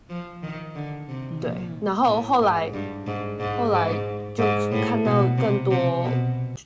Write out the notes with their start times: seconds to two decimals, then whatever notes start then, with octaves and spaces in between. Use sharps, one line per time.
0.10 F3
0.43 D#3
0.75 D3
1.08 C3
1.41 A#2
2.08 A2
2.41 G#2
2.73 G2
3.07 G#2
3.40 G#2
3.73 G#2
4.39 G#2
4.72 A2
5.05 B2
5.38 C3
5.71 C3
6.04 B2